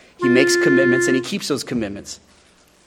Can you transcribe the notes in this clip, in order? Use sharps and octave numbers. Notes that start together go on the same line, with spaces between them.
F4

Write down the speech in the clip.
He makes commitments and he keeps those commitments.